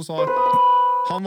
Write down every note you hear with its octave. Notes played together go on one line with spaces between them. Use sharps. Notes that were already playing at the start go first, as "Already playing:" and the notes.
C5
B4
D#6
B5